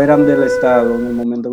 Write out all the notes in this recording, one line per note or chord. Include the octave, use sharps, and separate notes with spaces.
B4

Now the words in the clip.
eran del Estado en el momento